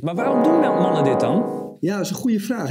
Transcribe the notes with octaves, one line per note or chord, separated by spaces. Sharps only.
C3 D#3 F#3 G#3 B3 C#4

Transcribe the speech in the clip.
Maar waarom doen mannen dit dan? Ja, dat is een goede vraag.